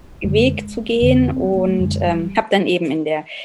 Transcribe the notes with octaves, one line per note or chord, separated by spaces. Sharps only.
F#2 D3 G#3
F2 D3
C4
B3
A#3
A3
F#2 D3 G#3
G3